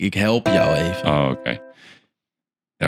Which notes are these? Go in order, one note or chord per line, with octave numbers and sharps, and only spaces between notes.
C4 E4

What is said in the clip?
ik help jou even. Oh, oké. Ja,